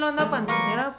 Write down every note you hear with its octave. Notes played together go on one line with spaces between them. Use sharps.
E2 G#3 A3
A#3 A#4 B4 C#6